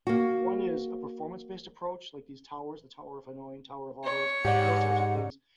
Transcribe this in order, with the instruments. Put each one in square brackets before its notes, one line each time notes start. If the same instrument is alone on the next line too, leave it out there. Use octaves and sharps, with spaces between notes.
[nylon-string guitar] A#3 F#4
[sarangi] C#5
[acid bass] G#2 [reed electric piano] G4 D5 [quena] F#5